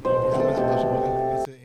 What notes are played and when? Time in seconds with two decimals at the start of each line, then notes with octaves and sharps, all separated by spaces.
0.05 B2 C5
0.31 A3 C4
0.40 A4
0.57 B2 G4
0.82 A3 C4